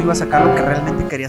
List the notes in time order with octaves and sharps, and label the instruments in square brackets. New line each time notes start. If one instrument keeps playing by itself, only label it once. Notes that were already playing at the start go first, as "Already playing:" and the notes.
Already playing: [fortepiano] F#3 A3 C#4 F4 G#4
[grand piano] F#5
[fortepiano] C3 E3 G3 C4 E4 [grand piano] F5
[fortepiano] F3 G#3 C#4